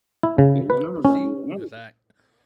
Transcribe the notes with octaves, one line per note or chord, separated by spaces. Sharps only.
E4
C#3
B4
C#4